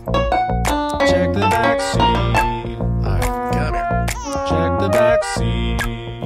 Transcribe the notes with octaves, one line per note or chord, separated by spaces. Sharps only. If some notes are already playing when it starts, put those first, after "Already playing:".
C#5
F#5
D4
C#4
A4
C#4
A#4
G3
A5
B3
F4
C#4
D#5